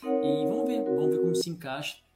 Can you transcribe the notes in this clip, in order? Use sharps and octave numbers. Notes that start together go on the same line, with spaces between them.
C4 D#4 A#4 C#5 F#5
C4 F#4 A#4